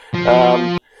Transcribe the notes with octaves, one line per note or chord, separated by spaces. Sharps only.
F3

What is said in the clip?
ähm,